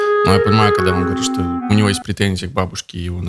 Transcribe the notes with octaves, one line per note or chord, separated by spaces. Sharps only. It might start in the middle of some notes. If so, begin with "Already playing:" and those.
Already playing: G#4
A#4
A4
G#4
F#4
C4
B3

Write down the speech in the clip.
Но я понимаю, когда он говорит, что у него есть претензии к бабушке, и он